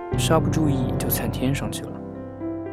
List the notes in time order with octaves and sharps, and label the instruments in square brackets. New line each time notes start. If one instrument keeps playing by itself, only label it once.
[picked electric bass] F#1 [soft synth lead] B2 [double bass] D3 F#3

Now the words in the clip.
稍不注意就窜天上去了。